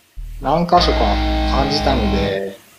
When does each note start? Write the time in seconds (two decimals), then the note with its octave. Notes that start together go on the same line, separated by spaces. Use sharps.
0.17 D#1
0.77 A#1 G#2 D#3
1.80 B1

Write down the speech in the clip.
何箇所か感じたので、